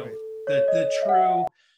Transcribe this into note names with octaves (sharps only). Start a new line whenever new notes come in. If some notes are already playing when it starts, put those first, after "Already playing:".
Already playing: A4
C#5
D#5
E5
F#5
E5